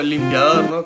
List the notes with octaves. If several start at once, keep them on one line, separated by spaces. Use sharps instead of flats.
C3 F4
F3 G#3 D#4